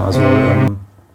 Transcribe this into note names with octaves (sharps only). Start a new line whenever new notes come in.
C3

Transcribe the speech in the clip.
Also ähm,